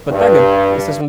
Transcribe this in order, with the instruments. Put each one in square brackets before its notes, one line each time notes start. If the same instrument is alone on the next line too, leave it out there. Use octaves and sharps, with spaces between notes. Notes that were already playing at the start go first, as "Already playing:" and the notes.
[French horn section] G2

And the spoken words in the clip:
pat tagad, es esmu